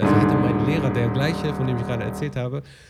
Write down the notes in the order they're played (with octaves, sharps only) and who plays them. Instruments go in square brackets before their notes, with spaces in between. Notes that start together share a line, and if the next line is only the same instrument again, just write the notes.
[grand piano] D#1 G#2 D3